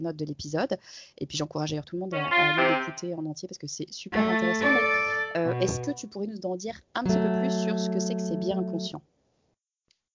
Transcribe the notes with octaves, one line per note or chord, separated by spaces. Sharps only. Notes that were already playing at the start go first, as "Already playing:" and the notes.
C#4
F4
C3
A3
A4 D5
B2
F#3 A3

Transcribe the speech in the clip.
notes de l'épisode, et puis j'encourage d'ailleurs tout le monde à, aller l'écouter en entier parce que c'est super intéressant. Mais est-ce que tu pourrais nous en dire un petit peu plus sur ce que c'est que ces biais inconscients